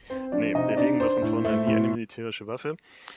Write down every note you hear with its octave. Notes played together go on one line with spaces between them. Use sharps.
C4 C5
F3 D4 D5
C3 D#4 D#5
D4 D#4 D5
D4 C5
A2
A3
A2